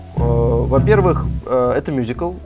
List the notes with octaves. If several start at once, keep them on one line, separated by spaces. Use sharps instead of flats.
C2 C3 E3
C2 C3 E3 B3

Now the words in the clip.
А, во-первых, а, это мюзикл.